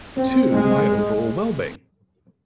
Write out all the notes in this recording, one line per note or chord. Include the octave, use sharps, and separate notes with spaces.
C4
G#3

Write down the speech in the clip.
to my overall well being,